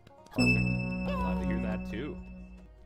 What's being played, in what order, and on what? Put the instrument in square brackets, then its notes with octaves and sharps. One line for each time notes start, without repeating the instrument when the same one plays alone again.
[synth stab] B1 E7 [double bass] F#3